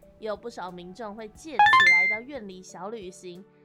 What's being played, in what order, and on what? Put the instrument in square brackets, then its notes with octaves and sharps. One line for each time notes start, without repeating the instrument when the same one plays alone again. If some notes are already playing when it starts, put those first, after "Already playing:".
[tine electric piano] G#5
A6
C6
A6
C7